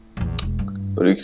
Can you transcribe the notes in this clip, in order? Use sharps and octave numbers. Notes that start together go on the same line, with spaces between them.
A#1 E2
E1
G2